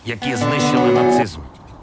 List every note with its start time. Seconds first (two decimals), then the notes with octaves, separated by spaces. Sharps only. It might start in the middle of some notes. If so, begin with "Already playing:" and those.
0.22 B3
0.41 D3
0.59 B3
0.77 F#3
0.96 E2